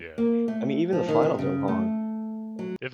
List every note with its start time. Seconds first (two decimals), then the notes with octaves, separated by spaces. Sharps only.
0.18 A#3
0.48 A3
0.93 F3
1.08 D#3
1.23 C3
1.39 C#3
1.68 A3
2.59 F#3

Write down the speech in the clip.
yeah. I mean, even the finals are long. If